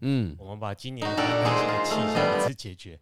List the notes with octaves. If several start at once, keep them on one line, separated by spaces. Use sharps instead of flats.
D#4 F#4
A#2 D4 G4 A4 A#4 F#5
G#3 D#4 G#4 C5
F4
A3 F5
G3 B3 D4 D#5